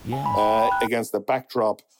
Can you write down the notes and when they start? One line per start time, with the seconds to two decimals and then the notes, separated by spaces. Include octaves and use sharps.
0.13 G#5
0.26 B5
0.38 G5
0.57 A#5
0.72 F#6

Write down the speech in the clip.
yes. Uh, against the backdrop